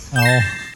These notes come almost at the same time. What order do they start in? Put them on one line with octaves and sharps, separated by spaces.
G6 E7 C7 A#6 A6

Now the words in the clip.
Ja,